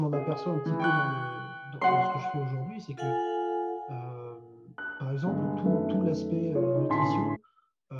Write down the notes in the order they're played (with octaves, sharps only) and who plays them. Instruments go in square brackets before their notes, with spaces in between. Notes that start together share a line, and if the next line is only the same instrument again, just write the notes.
[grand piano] G#4
E3
G5 C#6 F#6
[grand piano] F#3 [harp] F#5 C6
[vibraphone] F4 A4 F5 F#5 G#5
[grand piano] F#6
G2 D3 G#3
F#2 D#3 A3 A4 B4 E5
F4 G#4 C#5
D#4
A1 D3 G#5 A5 C6 B6